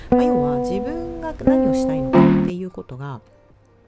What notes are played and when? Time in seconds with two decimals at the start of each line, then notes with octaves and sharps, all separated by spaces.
0.12 B3
1.47 C4
2.13 D#3 G3 A#3 C#4 F4